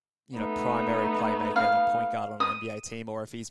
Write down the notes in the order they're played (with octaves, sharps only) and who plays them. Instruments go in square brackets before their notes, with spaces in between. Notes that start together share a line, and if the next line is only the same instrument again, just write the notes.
[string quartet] A3 B3 D#4
[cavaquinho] F5
D#6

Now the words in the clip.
you know, primary playmaker and a point guard on an NBA team, or if he's